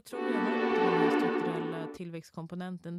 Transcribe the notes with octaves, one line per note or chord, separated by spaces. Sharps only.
A#3 B3 D4 F#4 G4 A4